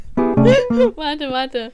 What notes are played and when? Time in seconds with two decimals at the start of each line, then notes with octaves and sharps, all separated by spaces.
0.17 B3 E4 G4 G#4
0.37 C3 A3 C#4 G#4 D5
0.58 B4
0.70 A#3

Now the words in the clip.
warte, warte.